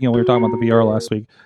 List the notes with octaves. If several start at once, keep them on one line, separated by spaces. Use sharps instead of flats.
F#4
A#3
A#4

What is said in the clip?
You know, we were talking about the VR last week,